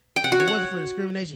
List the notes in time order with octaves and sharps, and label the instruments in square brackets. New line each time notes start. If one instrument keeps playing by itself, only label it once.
[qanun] G5
F#5
F#4
C#5
F#5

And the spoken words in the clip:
if it wasn't for the discrimination